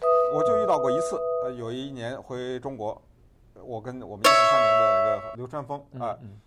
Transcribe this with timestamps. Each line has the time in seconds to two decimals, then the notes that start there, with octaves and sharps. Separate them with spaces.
0.02 B4 E5 D#6
4.24 C#5 E5